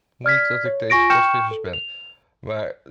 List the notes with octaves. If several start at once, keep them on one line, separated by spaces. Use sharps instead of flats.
D5 F6 G#6 B6
C#5
F4 G#5 C#6 A#6 D7
G5 C#6 F6 G6 C#7 E7
A4
F7